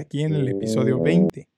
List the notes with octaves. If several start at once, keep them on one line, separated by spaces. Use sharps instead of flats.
G2
A2
E2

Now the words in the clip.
aquí en el episodio 20.